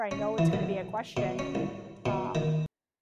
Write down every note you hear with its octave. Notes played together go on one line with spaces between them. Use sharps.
C#4
E3
B1
B2
C#4
C2
B2
D#3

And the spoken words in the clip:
I know it's going to be a question. Um,